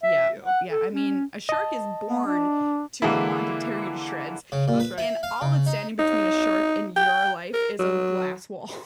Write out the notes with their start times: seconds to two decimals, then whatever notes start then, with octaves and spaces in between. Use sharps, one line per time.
0.03 E5
0.45 F#5
0.69 A4
0.94 C#4
1.49 D#5 A5
2.09 B3
2.26 D4
3.02 D3 E3 G#3 A#3 E4
4.52 C#3
4.68 A#2
4.80 B4
4.98 E4
5.23 F5
5.41 C#3
5.66 D#4
5.99 D#4
6.96 G5
7.53 A#4
7.79 F#3